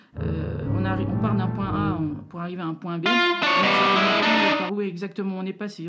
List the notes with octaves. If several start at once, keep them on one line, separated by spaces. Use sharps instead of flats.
E2 A2 D3
F1 C#2 G#2 C#4
A#2 E3 F3 G3 A3
G#1 F#2 D#3
F4
D4 C#5
B2 G3
G#3 E4
D4 D#4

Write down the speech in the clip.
on, on part d'un point A pour arriver à un point B et on se souvient plus par où exactement on est passé.